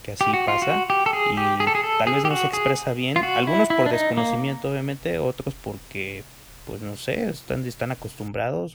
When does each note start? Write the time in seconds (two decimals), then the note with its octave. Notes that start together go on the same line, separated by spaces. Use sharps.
0.21 G4
0.33 F#4
0.48 F4
0.62 F#4
0.90 G4
1.06 A4
1.13 G#4
1.37 G4
1.60 G#4
1.67 A4
1.75 G#4
1.84 A4
2.07 G#4
2.25 G4
2.31 F#4
2.53 G#4
3.16 F4
3.23 F#4
3.47 E4
3.70 E4
3.86 D4
3.93 D#4
4.17 A#3